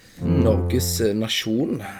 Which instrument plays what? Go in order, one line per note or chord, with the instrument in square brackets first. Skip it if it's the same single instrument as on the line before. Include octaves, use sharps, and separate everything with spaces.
[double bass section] F2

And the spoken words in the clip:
Norges eh, nasjon.